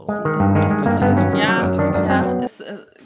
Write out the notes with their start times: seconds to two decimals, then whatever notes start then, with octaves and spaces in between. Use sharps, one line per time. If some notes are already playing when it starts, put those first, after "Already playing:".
0.09 G#3
0.25 D#3
0.40 G2
0.55 D#3 G#3
0.71 G#3
0.86 G2 A#3
1.02 G2 B3
1.17 F#3 C#4
1.33 D#3
1.48 F#3
1.63 F#2
1.78 D#3 D4
1.94 F#2 D4
2.10 F#3 C4
2.26 B3